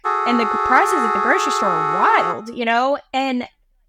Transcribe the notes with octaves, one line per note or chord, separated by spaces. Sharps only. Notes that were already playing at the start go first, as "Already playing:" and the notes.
F#4 G#4 A4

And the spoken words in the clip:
and the prices at the grocery store are wild, you know, and